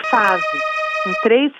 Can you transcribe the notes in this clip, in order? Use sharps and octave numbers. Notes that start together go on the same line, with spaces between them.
D#5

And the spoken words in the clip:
fases, em três